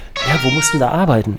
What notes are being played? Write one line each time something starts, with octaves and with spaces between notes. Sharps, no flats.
C#5
E5
G4
A#4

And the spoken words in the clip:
ja, wo mussten da arbeiten?